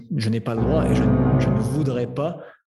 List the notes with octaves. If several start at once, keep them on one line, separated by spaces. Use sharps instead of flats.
B1 G#2 C3